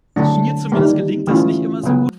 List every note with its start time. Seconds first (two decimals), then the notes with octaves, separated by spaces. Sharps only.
0.16 D3 F#3 A3 D4
0.72 D#3 G3 A#3
1.27 E3 A3 C#4 F4
1.84 C#3 F#3 B3